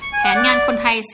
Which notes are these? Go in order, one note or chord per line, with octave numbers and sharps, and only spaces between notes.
C#6
G#5
F#5
D5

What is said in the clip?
แผนงานคนไทย